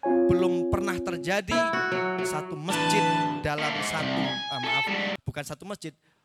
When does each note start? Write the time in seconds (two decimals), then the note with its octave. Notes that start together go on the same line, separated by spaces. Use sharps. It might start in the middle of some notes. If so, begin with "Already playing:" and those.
0.03 C4 F4 C#5 G#5
1.51 E4
1.73 F#4
1.92 F#3
2.18 F#3
2.70 A2 D3 E3 B4 A5
3.59 A3 A#3
3.75 G#2
3.99 C2
4.25 G#5
4.64 A4
4.87 G#2 G3